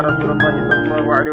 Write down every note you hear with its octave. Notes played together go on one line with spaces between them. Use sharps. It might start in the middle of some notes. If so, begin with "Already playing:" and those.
Already playing: D#3
C2 F6
G#3
C2 G#6
A#2
A#2 G6
D#4
A#2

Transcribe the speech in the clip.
رسول الله صلى الله عليه